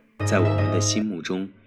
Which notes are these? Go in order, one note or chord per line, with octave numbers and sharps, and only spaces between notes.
G#2 D#5
E5
G#2
E5
G#2 D#5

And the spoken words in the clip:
在我们的心目中，